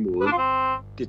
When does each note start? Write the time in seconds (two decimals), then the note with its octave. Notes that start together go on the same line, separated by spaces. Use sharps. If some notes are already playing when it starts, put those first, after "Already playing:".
0.21 B4
0.26 D4
0.32 F4
0.38 C4